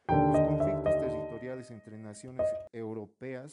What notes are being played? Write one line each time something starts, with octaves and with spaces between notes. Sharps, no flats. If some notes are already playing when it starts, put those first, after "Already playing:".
D#2 D3 G5
D#5
E5
D#5
D#5